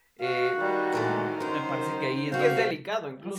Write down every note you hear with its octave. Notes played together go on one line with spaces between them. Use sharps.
F#4 F5
D#3 G3
A#2 E3 G#3 A3
F#2 A#4 C5
C4 F#4 F5 G6